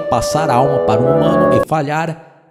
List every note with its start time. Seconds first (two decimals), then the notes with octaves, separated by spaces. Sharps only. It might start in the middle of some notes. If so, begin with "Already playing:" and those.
Already playing: D5
0.26 E2
0.58 E3
0.91 D2
1.05 E5
1.15 D5
1.24 F#2 C#5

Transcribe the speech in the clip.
passar a alma para um humano e falhar,